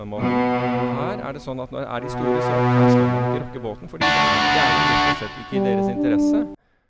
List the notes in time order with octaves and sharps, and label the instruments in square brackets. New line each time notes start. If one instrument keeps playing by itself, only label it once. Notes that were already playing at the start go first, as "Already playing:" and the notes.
[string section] B2
[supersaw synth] B2
[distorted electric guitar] D4 F#4
[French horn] G3
D4